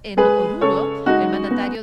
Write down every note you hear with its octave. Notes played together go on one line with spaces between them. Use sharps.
G#3 G#4 B4
C#3 A4 C#5
G#3 D#4 F#4
B3